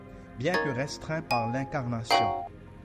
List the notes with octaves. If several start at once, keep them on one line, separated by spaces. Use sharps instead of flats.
A#3 C#4 D#4 G#6 A6
G#5
F#3 C#4 D#4 F5 G5 F#7